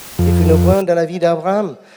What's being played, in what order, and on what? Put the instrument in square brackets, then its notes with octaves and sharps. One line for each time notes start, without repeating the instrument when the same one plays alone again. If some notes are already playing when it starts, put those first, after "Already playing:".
[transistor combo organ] F2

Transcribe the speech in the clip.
Et puis nous voyons dans la vie d'Abraham,